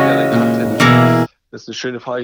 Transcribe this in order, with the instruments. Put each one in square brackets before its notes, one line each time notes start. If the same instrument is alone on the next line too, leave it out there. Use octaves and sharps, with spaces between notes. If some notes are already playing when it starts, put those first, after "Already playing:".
Already playing: [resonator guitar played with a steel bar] C#3 E3 G#3 C#4 F#4
[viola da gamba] A#2
[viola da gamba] B2 [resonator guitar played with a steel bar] E3 A#3 E4 G#4